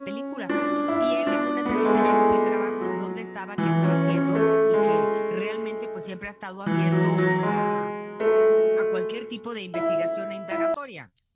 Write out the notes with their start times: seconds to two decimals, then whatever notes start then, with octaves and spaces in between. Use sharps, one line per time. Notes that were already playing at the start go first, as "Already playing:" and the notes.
Already playing: C#4
0.49 D4
0.88 E4
1.27 D4
1.65 B3
1.75 A3
1.85 G#3
1.94 A3
2.04 G#3
2.81 F#3
3.58 E3
3.84 C#4
4.09 C#4
4.35 A3
4.74 G#3
6.66 E3
6.92 F#3
7.18 F#3
7.43 G#3
8.20 A3
9.74 E4
10.51 E4